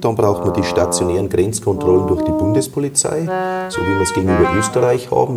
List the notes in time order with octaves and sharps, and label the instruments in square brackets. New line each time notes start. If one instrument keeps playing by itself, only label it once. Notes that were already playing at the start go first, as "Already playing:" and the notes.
[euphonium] F2
D3
D#4
[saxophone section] F#3
A#4
G#2
C4
B2